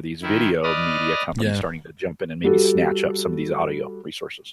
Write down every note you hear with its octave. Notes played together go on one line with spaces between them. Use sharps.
D#3 E4
B4 D5 D#5 D#6 F6
G3 F#4 A4